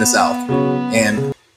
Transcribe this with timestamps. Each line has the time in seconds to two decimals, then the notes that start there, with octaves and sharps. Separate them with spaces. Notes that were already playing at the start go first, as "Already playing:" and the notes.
Already playing: B3
0.48 C#3 F#3 B3 C#4
1.17 C#3